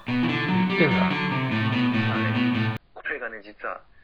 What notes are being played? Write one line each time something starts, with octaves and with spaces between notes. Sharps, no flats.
B2
E3
D3
F#3
G3
F#3
D3
C3
A2
B2
A2
A2
B2
A2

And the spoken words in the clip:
ああ、売ってんだ。ただただね、これがね、実は、